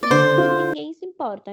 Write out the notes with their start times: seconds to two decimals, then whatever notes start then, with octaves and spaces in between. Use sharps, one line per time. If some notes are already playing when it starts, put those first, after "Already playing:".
0.03 D5
0.10 D3 C5
0.38 F4